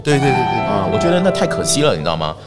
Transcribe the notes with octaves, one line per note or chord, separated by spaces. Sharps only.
E3 F#5
G2 G5
A5
G3 G5
C4 E5
E3
G2
E5
G3 D5
C3
E5
G3
E3 E5
C3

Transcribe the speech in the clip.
对对对对啊，我觉得那太可惜了，你知道吗？